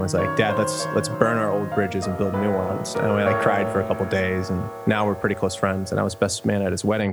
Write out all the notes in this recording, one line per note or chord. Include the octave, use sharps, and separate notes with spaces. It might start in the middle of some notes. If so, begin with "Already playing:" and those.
Already playing: D#3
F#2 C#5
D#3 C5
D#3 C#5
F#3
D#5
D#3
A#3 F5
A1 D#5
A2 B4
F#3
A1 A#4
A2 C#5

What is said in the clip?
was like dad let's let's burn our old bridges and build new ones. And I like cried for a couple days and now we're pretty close friends and I was best man at his wedding.